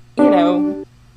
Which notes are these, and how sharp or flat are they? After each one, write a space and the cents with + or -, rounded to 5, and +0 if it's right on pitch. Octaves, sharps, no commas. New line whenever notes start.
D4 +0 G4 -30